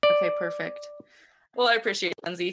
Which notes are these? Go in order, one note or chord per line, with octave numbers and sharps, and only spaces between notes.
D5